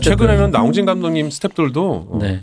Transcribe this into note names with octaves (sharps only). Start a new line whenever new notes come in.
A1
C#2
A#3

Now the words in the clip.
최근에는 나홍진 감독님 스탭들도 어, 네.